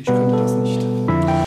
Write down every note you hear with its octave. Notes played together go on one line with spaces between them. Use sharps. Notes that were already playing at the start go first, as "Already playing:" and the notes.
B2 G3 B3 B4
A4
F2 D3 F3 E4 E5
G5